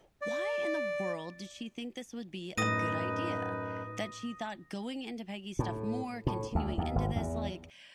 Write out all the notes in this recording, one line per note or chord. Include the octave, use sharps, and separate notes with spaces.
D5
F#2 A2 D#4 B4 D#6 A#6 D#7
A2
A2
D2
D#2
G#1
E2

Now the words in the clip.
Why in the world did she think this would be a good idea? That she thought going into Peggy's stuff more, continuing into this, like,